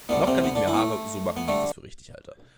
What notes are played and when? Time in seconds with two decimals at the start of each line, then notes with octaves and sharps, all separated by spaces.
0.09 D2 D3 G3 B3
0.27 C3 C4
0.44 B3
0.55 D3 D4
0.67 E3 E4
0.73 B3
0.79 A3
1.37 B3
1.48 D3 G3 A3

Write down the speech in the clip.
Noch kann ich mir Haare so machen, wie ich das für richtig halte.